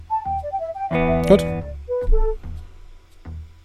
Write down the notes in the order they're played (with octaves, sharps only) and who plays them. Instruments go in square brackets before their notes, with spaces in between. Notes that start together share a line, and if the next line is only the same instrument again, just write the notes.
[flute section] A5
G5
D5
G5
E5
G5
[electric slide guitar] E2 E3 B3 [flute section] E5
[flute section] E5
D5
B4
A4